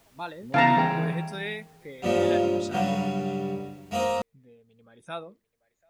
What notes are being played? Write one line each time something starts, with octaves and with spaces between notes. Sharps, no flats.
C#3 E3 B3 F5 A5 A#5
E3 G#4 G5
G2 A#2 C#3 F3 G#3
G2 C#3 F#3 G3
G#3 A#3 C4 D#4